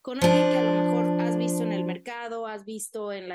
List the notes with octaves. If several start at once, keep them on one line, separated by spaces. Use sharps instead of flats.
F3 D4